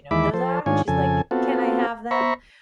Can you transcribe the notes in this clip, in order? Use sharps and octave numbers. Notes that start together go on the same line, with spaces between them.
D#2 E3 G#3 E5 B5 D6
F3 A4 C5
G#2 D#3 D4 F4 C#5 G#5
F2 C#3 A4 G#5
B3 C4 F4 F#4 A4
C5 E5 A#5 B5 C#6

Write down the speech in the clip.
you know what those are and she's like can i have them